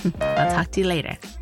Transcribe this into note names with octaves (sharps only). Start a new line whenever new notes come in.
C#2 D#5
F5
F3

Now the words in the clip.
we'll talk to you later.